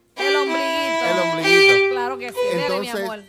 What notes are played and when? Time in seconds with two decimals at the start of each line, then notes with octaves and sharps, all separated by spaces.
0.17 G4
0.49 E4
1.42 G4
2.35 B4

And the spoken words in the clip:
el ombliguito. el ombliguito. Claro que sí, dele, mi amor.